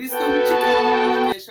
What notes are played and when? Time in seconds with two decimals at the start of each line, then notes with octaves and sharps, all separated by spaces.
0.12 B3 F#4 A4 G5
0.54 A5
0.95 G5